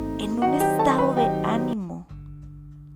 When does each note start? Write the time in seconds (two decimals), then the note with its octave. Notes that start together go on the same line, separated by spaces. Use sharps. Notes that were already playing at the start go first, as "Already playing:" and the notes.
Already playing: D#2 D#3 A3 C4 D#4
0.42 D#3 F#3 C4 D#4 F#4 F#5
0.60 G4 G5
0.79 A4 A5
0.98 B4 B5
1.17 G4 G5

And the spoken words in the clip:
en un estado de ánimo.